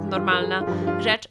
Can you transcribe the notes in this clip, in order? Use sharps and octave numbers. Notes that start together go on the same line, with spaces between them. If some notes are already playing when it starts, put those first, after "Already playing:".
Already playing: G2 E3
G4
F4
A#4
G#4
F4
G2 F3 G4
G4
F4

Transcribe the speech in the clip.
normalna rzecz,